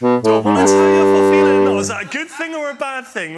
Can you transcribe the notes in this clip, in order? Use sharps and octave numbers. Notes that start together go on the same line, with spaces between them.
B2
A2
G#2
F#2
G2